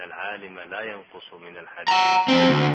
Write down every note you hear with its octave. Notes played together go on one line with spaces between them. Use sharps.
F#5 A#5
F2 C4
D2